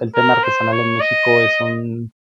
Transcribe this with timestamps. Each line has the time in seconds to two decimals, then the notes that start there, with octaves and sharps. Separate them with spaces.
0.15 A#4
0.43 C5
0.72 C#5
1.00 D#5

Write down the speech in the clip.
El tema artesanal en México es un,